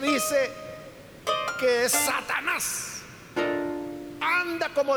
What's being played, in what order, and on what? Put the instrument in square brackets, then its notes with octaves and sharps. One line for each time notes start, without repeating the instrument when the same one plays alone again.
[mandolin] D#5
C5 D5 D#5
F6
D4 F5
[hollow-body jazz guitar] D4 F4 A4 A#4 D#5